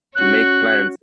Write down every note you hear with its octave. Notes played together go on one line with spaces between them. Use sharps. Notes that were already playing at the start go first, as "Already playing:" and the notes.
C#4 F#4 F#6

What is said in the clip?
to make plans